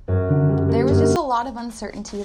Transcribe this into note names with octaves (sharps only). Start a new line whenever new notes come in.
F#2
D3
G3
A#3
F#2